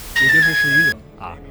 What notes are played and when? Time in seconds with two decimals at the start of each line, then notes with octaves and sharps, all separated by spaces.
0.16 A#6
0.29 A6
0.43 G#6